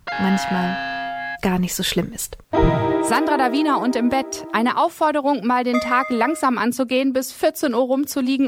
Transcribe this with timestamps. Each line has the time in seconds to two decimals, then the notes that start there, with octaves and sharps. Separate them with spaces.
0.08 F5 G#5
2.53 D#4 E4 G4 A#4
5.73 D#5 D#6 C7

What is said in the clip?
manchmal gar nicht so schlimm ist. Sandra Davina und im Bett. Eine Aufforderung, mal den Tag langsam anzugehen, bis 14 Uhr rumzuliegen.